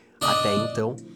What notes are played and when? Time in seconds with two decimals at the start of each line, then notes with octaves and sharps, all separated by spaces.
0.21 D4 D#5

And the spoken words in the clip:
até então,